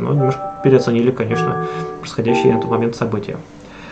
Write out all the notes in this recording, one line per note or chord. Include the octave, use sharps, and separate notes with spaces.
D5 G5 E6
E3 F#4 A4 F#5 D6 G#6
A#3 E4 G4 A#4 G5 A5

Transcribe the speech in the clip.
Но немножко переоценили, конечно, происходящие на тот момент события.